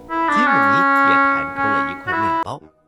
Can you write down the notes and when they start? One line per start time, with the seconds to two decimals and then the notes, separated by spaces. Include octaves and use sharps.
0.10 E4
0.28 D4
0.47 C#4
1.57 C#4
2.07 F#4
2.12 E4